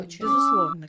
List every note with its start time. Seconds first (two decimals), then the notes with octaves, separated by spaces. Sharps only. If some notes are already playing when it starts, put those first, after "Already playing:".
0.22 C#4 D6 E6
0.57 E4